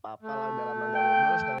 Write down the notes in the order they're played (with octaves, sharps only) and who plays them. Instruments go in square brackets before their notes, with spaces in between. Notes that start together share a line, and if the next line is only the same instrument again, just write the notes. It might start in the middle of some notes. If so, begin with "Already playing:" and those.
[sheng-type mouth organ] A3
[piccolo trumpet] G5